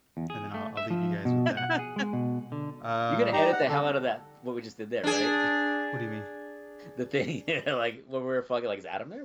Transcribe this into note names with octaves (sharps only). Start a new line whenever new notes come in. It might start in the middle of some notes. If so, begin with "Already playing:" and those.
E2
G#4
A3
E5
F3
B2
F#5
G#4
G#3
B2
D3
G3
D#4 G4 A#5
F#5
D3 A4
D4 G#4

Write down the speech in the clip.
and then I'll, I'll leave you guys with that. uh, You're gonna edit the hell out of that. What we just did there, right? What do you mean? the thing, like when we were fucking like, is Adan there?